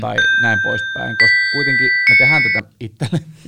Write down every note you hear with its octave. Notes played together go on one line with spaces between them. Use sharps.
G6
B6
C#7